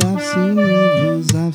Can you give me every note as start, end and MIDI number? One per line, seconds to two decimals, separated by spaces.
0.15 0.49 62
0.57 1.13 74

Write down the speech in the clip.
I've seen rivers, I've